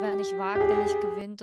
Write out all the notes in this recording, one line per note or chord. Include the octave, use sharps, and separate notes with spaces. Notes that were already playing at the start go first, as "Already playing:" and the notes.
Already playing: G4
G4
G#4